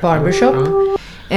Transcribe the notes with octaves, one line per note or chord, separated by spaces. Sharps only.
A4
G4